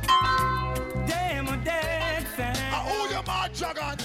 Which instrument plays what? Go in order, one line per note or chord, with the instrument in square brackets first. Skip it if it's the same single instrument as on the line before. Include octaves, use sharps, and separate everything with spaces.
[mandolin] F#4 C6 E6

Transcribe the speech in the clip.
Damn, a dead fan. Uh, who you man, Juggan?